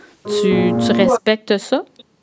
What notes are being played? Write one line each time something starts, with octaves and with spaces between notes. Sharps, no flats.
G#3
A#2
A#2